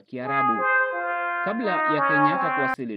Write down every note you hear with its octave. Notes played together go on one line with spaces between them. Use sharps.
G#4
C5
F4
D#4
C#4
C4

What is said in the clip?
Kiarabu. Kabla ya Kenyatta kuwasili